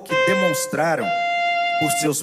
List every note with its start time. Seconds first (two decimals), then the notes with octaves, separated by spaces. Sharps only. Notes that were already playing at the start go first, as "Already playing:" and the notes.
0.10 C5
1.02 F5